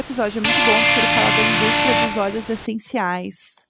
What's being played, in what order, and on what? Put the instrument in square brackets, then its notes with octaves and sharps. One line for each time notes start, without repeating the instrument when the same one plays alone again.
[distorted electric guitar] D4 F4